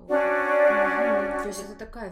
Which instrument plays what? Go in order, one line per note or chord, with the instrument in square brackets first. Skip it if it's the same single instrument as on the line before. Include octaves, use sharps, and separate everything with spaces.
[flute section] C#4 D4 F#4 D5